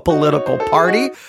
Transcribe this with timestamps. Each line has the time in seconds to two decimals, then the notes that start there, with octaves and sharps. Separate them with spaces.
0.10 D#4 F#4
0.32 C#5
0.46 C5
0.60 A4
0.74 G#4
0.87 D#4 F#4